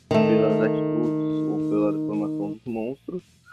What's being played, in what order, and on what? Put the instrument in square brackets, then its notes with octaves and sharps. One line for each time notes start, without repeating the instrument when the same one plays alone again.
[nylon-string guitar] D#3 A3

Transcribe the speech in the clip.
pelas atitudes ou pela deformação dos monstros,